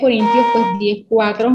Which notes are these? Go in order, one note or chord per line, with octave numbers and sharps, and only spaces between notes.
A#4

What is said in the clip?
Corintios pues 10.4